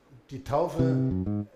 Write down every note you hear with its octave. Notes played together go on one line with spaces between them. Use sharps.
C3
F#2
G#2